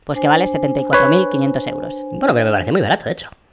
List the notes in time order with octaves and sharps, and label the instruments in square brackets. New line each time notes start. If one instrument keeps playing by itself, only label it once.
[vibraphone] D4 C5 G#5
[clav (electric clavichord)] B4 C#5